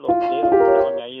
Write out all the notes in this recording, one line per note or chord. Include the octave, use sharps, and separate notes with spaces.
F4
F4
G4
A#4
C#5